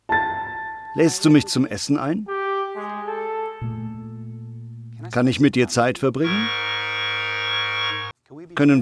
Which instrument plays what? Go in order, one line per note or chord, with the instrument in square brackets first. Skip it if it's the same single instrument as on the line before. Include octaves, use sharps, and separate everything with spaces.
[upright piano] A5 A6
[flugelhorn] G4
G#3
A4
[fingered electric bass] A#2 A3
[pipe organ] G#2 A#4 C#6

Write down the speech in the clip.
lädst du mich zum Essen ein? Kann ich mit dir Zeit verbringen? Können